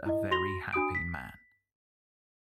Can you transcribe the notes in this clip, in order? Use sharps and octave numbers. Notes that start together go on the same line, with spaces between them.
E4 D#5
F#4 C6 A#6 F7 G7
D4 F#4 D#6 D7
B6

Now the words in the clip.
a very happy man.